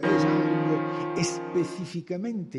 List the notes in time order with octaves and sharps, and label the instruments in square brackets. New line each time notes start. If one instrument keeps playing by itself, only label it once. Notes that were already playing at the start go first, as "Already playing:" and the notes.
[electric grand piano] D#3 F3 C#4 [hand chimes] F4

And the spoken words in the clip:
es algo específicamente